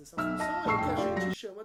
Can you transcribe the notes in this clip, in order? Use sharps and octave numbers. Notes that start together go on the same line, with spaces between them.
B1 E5 E6 F6
D#5 A5 A#6
A#1 A2 A5 C#6 E6 C7
F1 G5
F4 G4 D5 F5
F#3 A#6